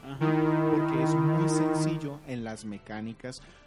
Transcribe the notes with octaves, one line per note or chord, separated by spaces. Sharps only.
D#3 E4